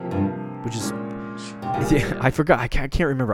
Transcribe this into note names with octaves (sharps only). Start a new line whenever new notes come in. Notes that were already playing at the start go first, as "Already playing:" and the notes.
Already playing: C3 F3 A#3
G2
A#2 G#3 C#4
C3
A#2 C#3 G3 A#3 D#4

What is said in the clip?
which is I forgot I can't, I can't remember.